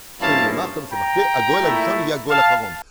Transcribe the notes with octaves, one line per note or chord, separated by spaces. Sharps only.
G2 F3 A#3 C#4 E4 F5 A5
G5 A#5
A#2 A3 E4
F5 A5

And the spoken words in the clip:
chez Nehemar, comme c'est marqué, Agoel Arishon, Yagoel Acharon.